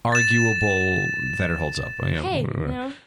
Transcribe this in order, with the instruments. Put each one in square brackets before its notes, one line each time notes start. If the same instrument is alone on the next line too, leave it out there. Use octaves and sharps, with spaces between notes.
[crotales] A6 E7